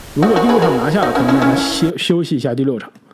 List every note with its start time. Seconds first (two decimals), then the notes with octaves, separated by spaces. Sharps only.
0.22 D#4 F#4
0.36 F#4 A#4
0.49 G#4 B4
0.62 F#4 A#4
1.02 D#4 F#4
1.15 C#4 E4
1.28 C#4 E4
1.42 C#4 E4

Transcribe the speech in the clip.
如果第五场拿下了，可能让他歇休息一下第六场。